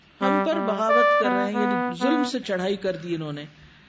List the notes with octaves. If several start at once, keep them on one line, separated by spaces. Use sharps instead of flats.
G3
G3
D5
B3
B3
B3